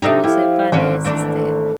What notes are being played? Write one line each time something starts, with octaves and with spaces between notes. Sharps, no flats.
C3 D4 D#4 G4 A4 E5
F3 E4 G4 A4
G#1 D3 C4 C#4
E3 A3 D4